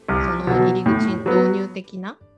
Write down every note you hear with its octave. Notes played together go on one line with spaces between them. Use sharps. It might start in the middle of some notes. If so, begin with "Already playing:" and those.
C2
B2 F#3
A2
F#3 B3